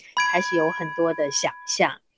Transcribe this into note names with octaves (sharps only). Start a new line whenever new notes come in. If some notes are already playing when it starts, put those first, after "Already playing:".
B5 G#6 D7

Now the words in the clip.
开始有很多的想象。